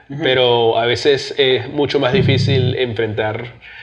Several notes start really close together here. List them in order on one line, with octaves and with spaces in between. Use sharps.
G3 E3 C3 G#2